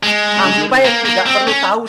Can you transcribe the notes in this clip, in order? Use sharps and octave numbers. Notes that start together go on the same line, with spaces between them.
G#3
A#3
A#3
C4
C#4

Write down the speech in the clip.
Sejujurnya. sampai tidak perlu tahu